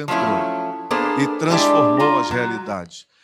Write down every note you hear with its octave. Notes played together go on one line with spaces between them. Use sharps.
F3 F#3 A3 C#4 E4
A#3 B3 D4 G#4 A4 C5
G3 G#3 D4 E4 D5
F4 A#5
F#3